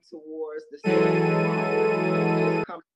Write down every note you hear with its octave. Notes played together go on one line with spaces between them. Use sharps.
E3 F#3 G#3 A4 D#7